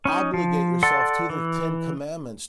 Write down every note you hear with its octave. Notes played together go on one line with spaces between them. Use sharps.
C#4 D#4
F3
A4 D5 F#5 A5 C6
E3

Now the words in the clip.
obligate yourself to the Ten Commandments,